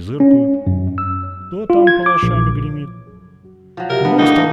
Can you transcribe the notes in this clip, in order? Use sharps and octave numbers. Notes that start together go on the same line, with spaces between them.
C#4
F#2
E6
F4
G#6
D6
A#1
F3 F#3
C3 A#4
B3 D4
A2 E3 A#3 D#4
A#3 A#4